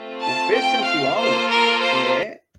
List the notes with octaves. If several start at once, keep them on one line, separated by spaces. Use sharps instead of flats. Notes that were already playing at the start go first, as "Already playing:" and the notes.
Already playing: A3 C4 F4
A5
G5
F5
A#3 F4 A4 C5
A#4
C5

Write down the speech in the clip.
O percentual é,